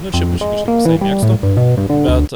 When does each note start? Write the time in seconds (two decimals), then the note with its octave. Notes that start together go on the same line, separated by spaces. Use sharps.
0.14 F2
0.41 G#3
0.68 A#3
0.85 E3
1.01 G3
1.22 A2
1.43 G2
1.57 B2
1.77 G2
1.89 D3
2.08 D2